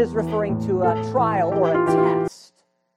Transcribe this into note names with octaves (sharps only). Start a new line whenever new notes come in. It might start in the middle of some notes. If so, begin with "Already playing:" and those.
Already playing: E2
E3
A2
A2 A4
E3
E3 G4
F4
E3 G4
F4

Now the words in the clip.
is referring to a trial or a test.